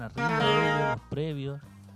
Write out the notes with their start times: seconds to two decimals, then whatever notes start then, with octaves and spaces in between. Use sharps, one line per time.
0.17 A#3
0.29 A3
0.40 G#3 A#3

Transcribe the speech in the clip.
arriba de ellos, los previos.